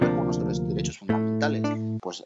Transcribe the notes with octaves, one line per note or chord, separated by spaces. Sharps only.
D2 C3 F3 A#3 D4
A2 A3
D4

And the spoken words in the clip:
ver con nuestros derechos fundamentales, pues